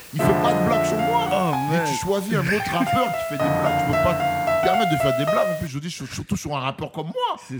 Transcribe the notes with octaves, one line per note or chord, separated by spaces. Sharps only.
F2 D3 F3 G#3 E5
D#5
E5
F5
F#5
G#5
A5
G5
F5
E5
F#1 F2 D3 D#5
F5
E5
F5
E5
F#5
F5
E5
D#5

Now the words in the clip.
Il fait pas de blagues sur moi. Oh, man. tu choisis un autre rappeur qui fait des blagues. Tu peux pas te permettre de faire des blagues. En plus, je dis, sur- surtout sur un rappeur comme moi.